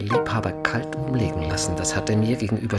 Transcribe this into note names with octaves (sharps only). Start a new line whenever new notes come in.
D#3 A#4 F#5 C6